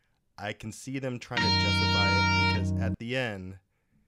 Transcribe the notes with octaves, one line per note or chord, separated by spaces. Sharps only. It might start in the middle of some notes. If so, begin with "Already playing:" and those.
F#2 D#3 A#4